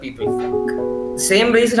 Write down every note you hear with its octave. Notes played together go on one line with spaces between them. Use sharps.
G#4
B3 F#4
G#4
B3
B4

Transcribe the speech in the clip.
people think. Same reason